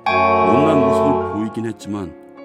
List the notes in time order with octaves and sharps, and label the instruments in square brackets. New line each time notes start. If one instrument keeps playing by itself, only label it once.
[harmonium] F#2 A3 [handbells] G5 G#5 C#6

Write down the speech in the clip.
못난 모습을 보이긴 했지만